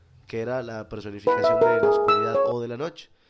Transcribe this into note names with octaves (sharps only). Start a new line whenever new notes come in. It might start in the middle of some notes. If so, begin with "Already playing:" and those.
B4
E5
A#4
G#4
E6
C#5